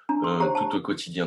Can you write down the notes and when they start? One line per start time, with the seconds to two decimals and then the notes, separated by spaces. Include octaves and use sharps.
0.09 D4 A#5
0.24 C6
0.40 G4 C5 A#5
0.55 A5